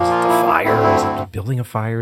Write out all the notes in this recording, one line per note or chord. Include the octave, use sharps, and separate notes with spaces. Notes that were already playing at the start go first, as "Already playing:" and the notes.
Already playing: A#2 F3 A#3
F4
E4
E4
D2 D3 A3 C4 E4
E4
E4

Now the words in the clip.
Is it the fire? Is it the building a fire?